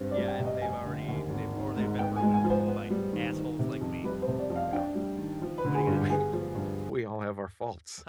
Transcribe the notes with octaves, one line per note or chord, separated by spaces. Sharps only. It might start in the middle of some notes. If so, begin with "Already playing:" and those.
Already playing: G2 C4
D5
G3
G5
C3
D#5
F1 G#5
D3
D#2
G#1
D#3
G#2
B3 G5
G#5
G#3
G#5
F3
C5
B3
G3
D#3
D#3
C3
F2
G3 B4
C5
C3
D5
F2
F5
D4 G5
G3
D#3
F3
B4
D3
G#4
G2
G4
B3 G#4
F3
G2